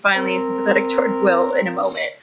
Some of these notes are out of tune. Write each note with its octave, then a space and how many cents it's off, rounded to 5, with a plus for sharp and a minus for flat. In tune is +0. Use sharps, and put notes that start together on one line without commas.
C4 +0 A#4 -10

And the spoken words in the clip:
finally sympathetic towards Will in a moment.